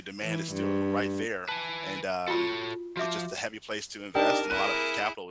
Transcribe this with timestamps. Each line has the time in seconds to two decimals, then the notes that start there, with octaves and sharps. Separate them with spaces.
0.22 E3
0.52 G2
1.49 B4 G#5 A5
2.28 F4 F#4 A4 C#5
2.97 F3 F#4 E5 D6
4.15 C3 A#3 D4 D#4 G4 A#4 A5
4.50 E4 G#4 F#6 D#7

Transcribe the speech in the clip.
demand is still right there. And um, it's just a heavy place to invest and a lot of capital